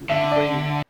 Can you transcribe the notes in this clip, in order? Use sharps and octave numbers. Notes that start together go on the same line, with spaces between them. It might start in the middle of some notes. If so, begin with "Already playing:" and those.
D3 E5
D5